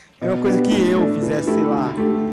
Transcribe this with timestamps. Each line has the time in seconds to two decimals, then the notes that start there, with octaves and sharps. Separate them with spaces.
0.22 B2
0.46 B3 D4 G4
0.71 A2
0.97 A3 D4
1.22 E3
1.47 A3 E4 G4
1.73 D3
1.98 A3 G4